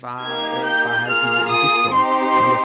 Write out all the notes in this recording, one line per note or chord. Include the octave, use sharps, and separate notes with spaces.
A#3 D#4 G4 G#6
G6
A#3 F4 G#4 F6
D#6
C4 D#4 G4 C6
C6